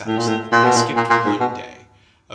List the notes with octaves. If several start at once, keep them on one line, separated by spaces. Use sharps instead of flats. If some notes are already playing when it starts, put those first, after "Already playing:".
A2
A#2
A2
A#2
B2
A#2
A#2
A#2
G#2
B2